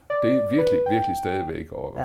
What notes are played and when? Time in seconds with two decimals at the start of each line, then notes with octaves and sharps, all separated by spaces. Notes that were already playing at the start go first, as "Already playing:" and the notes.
0.10 D5
0.58 B4
0.86 G5